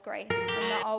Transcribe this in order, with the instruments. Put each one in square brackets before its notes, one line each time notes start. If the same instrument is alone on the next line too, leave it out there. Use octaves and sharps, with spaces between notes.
[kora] A#4
[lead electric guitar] G4
F#3